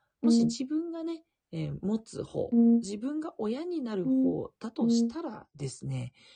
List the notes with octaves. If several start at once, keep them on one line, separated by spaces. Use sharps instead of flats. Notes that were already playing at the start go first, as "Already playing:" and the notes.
A#3
A#3
C4
A#3